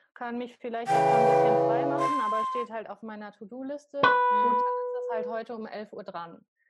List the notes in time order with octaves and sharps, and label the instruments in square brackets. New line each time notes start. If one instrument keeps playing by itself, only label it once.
[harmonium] C#3 E3 [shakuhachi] G5
[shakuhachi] C6
[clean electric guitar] B4